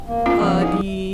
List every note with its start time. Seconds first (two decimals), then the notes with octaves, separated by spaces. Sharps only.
0.06 A#3
0.26 B3 C#4 F4
0.41 C#3 F3 B3 F5
0.61 D#4 E4 G#4